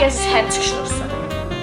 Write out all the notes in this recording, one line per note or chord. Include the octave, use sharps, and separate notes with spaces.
G4
G4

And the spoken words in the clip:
in unser Herz geschlossen.